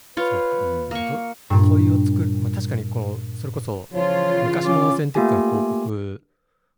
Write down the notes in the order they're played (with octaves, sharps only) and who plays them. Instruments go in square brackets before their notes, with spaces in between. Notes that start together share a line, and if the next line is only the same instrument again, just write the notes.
[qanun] F4 C#5 [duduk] B4
[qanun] A#3 C#6
[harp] G2 A#2
[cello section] C#3 E3 F4 [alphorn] F3 [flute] C#5
[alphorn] C#4 [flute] D6
[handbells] A3 A#3 F4 G4 G#5